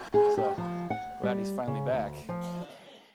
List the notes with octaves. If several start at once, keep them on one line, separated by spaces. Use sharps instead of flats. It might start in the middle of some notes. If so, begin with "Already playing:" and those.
G#4
G4
F3
F#5
G3
C#3
D2
F3